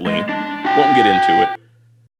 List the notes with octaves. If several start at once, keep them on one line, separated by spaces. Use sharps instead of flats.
G#3
D4
F#4 G5